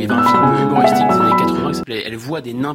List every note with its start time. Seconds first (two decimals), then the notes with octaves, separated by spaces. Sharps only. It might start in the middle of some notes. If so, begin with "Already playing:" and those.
Already playing: G#2
0.09 B3 F#6
0.18 E6
0.26 B2 B5
0.34 E6
0.42 C#3 G#5
0.59 G#3
0.76 B3 F#5
0.84 E5
0.92 B3 F#5
1.01 G#5
1.09 F#3 E6
1.20 E6
1.26 F#3
1.32 B5
1.42 E2